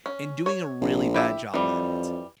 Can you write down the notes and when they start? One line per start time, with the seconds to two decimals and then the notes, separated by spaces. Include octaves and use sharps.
0.06 C#4
0.46 C#5
0.82 A#1
1.14 E4 G4 E5
1.54 F2 E3 G3